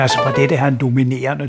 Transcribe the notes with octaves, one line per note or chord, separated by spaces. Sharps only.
A5
D5
C#5
B4